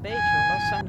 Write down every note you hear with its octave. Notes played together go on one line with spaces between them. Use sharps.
G#5